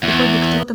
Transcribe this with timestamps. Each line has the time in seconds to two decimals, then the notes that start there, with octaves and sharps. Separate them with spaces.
0.03 E2